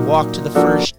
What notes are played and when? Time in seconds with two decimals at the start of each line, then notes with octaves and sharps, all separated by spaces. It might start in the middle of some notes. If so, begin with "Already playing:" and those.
Already playing: A#2 F#3 A#3 D#4
0.55 F3 A#3 D4 F#4 A4